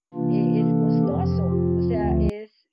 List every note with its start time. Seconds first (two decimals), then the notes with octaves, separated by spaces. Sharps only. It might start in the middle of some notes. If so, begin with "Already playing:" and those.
0.14 C3 E3 A#3 D4 F4
0.59 A4
1.04 F2 C3 F3 C4 G4
1.50 F4
1.94 D2 D3 F3 A3 C4